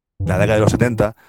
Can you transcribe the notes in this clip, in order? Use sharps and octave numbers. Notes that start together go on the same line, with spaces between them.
G2
E3
G#2
A2